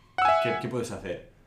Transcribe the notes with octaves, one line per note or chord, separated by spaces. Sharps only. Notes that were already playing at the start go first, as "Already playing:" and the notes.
E5 F#5 G#5 E6